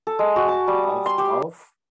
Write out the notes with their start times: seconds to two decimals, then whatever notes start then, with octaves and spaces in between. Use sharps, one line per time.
0.07 A4
0.19 G#3
0.36 F#4
0.48 A5
0.68 G3
0.83 D#6
1.06 C6
1.18 G4